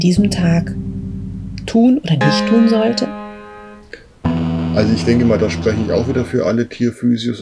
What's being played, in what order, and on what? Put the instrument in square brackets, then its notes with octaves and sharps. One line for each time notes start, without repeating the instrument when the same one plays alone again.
[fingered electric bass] G#1 F#2 C3 G3
[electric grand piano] G#3 C5 G#5 G#6 A6
[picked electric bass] F2 E3 B3